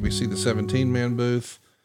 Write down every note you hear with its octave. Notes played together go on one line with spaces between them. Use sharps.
G2 G3 F#4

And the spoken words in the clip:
we see the seventeen man booth.